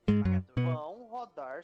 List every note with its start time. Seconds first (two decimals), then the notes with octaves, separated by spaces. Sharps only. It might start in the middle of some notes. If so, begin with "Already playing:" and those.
0.08 G#2 G#3
0.25 F#2 F#3
0.57 B2 B3